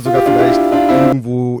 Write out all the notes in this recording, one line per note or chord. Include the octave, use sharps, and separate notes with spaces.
F4
G4
D4 F4
E4 G4
D4 F4
C4 E4